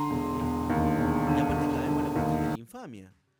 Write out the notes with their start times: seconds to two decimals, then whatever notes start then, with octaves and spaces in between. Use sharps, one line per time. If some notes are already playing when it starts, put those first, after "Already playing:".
Already playing: D3 A#5 C6
0.10 E1
0.40 E1
0.70 D#2
0.98 E1
1.27 D3
1.57 D3
1.86 D3
2.16 D#2